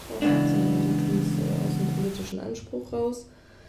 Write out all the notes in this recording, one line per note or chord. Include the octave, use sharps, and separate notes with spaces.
C#3 E3 F3 G#3 B3 D4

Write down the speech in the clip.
drauf hat, sondern wir tun es äh, aus einem politischen Anspruch raus.